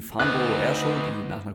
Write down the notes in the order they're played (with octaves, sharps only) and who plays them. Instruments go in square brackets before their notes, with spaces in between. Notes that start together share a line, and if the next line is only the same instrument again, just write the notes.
[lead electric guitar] D2 [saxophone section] C4 D#4 [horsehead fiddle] B4 [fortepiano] F#6